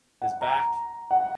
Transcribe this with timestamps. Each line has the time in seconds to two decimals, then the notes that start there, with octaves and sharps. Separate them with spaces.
0.22 F#5
0.41 A#5
1.11 F#5